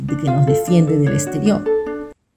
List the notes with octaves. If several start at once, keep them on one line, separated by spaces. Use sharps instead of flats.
D4
F4 F5
A4
D4
A4
D4 C#5
F#4
D4
A4
D4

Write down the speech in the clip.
que nos defiende del exterior.